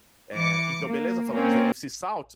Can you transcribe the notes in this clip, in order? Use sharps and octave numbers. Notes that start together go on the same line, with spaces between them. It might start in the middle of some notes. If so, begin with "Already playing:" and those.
E3 D6 C#7
A#3
A#3 C4 C#4